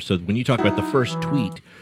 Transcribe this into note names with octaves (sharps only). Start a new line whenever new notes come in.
F#3 D#4 E4 F#4
E3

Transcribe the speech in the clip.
So when you talk about the first tweet.